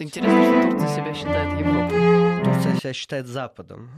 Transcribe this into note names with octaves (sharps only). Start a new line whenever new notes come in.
G3 A3 B3 C4 E4 B4
D3
F2 D4
F3 D4
F3 G#4
C3 F3 G3